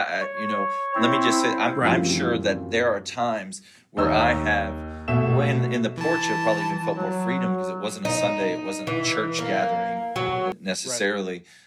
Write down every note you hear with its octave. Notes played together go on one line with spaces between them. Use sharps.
C#5
C4 E4
F#2 A2 C3 E3 F3 G3
D#2 D#4 E6
B2 A3 E5 E7
E3 A5
F#3
D#4
E3
A#3
F#3